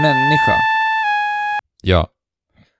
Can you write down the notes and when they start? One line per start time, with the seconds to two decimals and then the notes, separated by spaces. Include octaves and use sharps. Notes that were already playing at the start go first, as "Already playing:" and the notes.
Already playing: A5
1.04 G#5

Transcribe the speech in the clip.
människa. Ja.